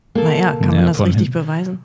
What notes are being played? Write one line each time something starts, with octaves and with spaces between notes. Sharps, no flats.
A#3 A4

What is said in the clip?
Naja, kann man das richtig beweisen?